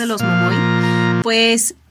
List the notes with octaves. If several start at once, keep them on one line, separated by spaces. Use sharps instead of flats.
A#2 F3 F5
A#5
A#5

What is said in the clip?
de los Momoy? Pues